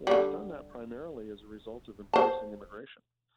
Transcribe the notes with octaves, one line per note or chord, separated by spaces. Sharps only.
D3 G3
C5 A5